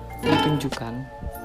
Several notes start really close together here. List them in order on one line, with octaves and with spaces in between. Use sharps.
B3 A#4 C#4 E4 A4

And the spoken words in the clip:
lo tunjukkan